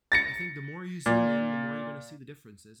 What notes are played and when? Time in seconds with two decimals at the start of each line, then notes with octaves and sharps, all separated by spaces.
0.12 A6 A#6 C#7
1.06 A#2